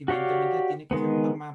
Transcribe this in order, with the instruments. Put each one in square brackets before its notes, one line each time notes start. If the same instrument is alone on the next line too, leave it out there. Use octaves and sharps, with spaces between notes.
[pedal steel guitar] F#4 G4 C#5 D5 F5
D#3 G#3 B3